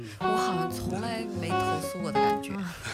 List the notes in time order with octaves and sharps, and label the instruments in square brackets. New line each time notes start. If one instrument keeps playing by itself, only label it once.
[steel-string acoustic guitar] F#3 [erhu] F#4
[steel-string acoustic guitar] B3
F4
G#2
F#3
B3
F4
G#2
[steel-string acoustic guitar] C#4 [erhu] F#4
[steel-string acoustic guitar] G#4
C#5
G#3
[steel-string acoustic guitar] C#4 [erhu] G#4
[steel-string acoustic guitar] G#4